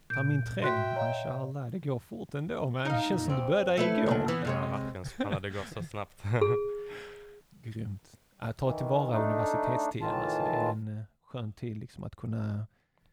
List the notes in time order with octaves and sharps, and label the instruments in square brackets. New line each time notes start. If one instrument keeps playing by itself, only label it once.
[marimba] A#2 [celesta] G6 D7
[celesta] F#4 F#6 B6 [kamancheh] E5 G5 [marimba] C6
[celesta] C#5 [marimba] D#5 F5 A#5
[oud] D#4 F5
C4
A3 E4 B4
A#2 C#3 D4
E3 B3
C3 G#3 C#5
[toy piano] G#4
[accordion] D#3 E3
A3 D4 D#4
A2 D#3 E3 F4 A5